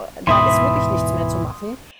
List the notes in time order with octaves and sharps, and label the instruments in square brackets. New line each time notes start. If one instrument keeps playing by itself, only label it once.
[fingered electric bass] D1 G#2 B2 [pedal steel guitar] E3 E5 B5 [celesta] C6 D#6